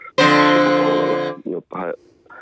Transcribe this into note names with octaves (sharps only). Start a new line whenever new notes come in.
F2 D3 C5